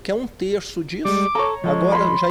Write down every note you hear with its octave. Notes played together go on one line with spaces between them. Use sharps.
G3 G#3 D6
A4 C#5 A#5
F3 G#3 A4
B5 C6